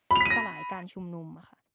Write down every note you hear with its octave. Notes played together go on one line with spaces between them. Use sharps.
B5 A#6 B6 D#7 F7